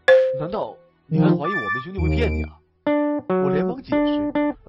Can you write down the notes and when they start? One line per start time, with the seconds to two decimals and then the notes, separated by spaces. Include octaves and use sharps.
0.08 C5
1.11 D#3 F3
1.44 D6 A6
1.97 D#2 D7
2.87 D4
3.30 F#3
3.92 D4
4.35 D4